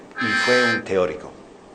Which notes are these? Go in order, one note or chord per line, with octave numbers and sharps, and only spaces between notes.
C4 G#4 A4 G5